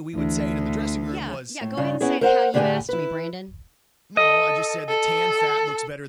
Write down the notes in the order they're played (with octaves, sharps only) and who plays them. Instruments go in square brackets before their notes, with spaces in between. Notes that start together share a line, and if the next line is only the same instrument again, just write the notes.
[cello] D2 [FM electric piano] E3 D4
[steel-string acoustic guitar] A2
G2 C#3 F4
B3 C#4 E4 G#4
A#4 C5 F5 F#5
A2 D3 D4 G4 G#4 G#5
E4 B4
[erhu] A4 [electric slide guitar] D#5
[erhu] A4